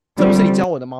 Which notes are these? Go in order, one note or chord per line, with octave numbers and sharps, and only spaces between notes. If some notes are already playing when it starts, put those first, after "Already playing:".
D3 F3 G3 C4